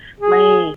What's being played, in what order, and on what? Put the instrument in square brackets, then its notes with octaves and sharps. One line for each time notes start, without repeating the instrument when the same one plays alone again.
[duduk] G#4